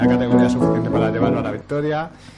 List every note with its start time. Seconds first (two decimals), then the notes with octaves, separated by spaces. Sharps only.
0.01 B2 F#3 B3
0.30 B2 F#3 B3
0.60 E3 A3 C#4
0.90 E3 A3 C#4
1.20 C#3 F#3 B3 E4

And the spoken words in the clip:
la categoría suficiente para llevarlo a la victoria